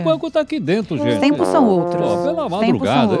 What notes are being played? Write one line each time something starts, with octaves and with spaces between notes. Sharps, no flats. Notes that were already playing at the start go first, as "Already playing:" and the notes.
D4
F#2
F3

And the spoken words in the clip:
O banco está aqui dentro, gente. Os tempos são outros. Pô, pela madrugada.